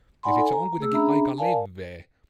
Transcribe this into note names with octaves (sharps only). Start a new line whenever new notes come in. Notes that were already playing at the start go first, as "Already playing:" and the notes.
D#4 D5 F#5 G#5 B5 C6
A4 G#5
A#5
A3 G#4 E6
C#4 D4 G#4 E5 A#5 B5
A#4 D5 F5 G#5 A5